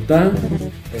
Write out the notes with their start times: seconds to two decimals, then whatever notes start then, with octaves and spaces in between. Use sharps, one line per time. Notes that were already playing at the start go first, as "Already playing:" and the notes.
0.33 E2 D3 G3 B3
0.43 F#3 A3
0.51 E3 G3
0.60 D3 F#3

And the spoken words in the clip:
está. O